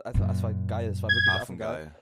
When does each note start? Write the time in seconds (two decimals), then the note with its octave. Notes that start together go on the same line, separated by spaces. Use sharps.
0.14 F#2 A#2
1.09 G#6